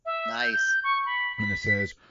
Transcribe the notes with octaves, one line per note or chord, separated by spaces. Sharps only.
E5
G6
G6
C#6
B5
B6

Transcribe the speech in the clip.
nice. and it says